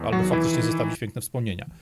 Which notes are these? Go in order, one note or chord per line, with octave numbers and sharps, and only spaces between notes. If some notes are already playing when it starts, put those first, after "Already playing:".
Already playing: E2
F#3 F#4
D#3
E3 E4
D#3